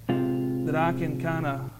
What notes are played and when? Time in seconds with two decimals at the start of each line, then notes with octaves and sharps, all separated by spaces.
0.09 C3 G#3 C4 F4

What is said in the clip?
that I can kind of